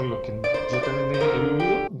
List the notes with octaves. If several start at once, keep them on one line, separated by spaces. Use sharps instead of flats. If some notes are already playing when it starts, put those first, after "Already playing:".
Already playing: C5
D5
C5
D5
C5
C5
F2 D3 A#4
G4